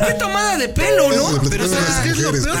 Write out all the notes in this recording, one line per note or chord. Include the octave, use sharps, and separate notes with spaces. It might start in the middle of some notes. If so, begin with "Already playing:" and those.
Already playing: G#3
C#3
E3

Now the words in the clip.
Pero qué tomada de pelo, ¿no? Pero las ¿qué es lo peor?